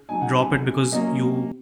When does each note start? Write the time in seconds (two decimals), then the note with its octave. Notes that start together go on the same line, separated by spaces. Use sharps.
0.09 C#3 F#3 D#4 G#5
0.21 F#5
0.36 G#5
0.92 F#3 A#3 C#4 D#5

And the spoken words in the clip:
drop it because you